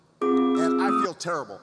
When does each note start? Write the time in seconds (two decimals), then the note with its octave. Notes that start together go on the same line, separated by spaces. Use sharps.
0.21 C4 F4 G#4 D6
0.55 E6
0.88 A3 D#6